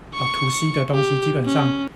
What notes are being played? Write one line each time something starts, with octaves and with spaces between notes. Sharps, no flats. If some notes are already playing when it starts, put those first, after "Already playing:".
C#6 C#7
G4
C#4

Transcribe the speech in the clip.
啊，to C 的东西，基本上